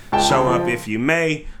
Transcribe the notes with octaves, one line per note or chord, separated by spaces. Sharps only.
C#2 G5 A5
C#3
F3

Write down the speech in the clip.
Show up if you may.